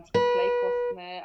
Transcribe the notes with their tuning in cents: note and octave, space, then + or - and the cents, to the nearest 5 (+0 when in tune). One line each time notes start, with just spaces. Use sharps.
B4 -25